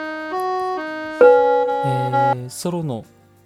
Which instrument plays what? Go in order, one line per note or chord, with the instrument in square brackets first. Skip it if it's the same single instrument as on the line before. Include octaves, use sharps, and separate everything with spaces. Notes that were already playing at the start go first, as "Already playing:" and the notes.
Already playing: [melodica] D#4
F#4
D#4
[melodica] C#4 [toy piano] B4
[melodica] C#4
C#4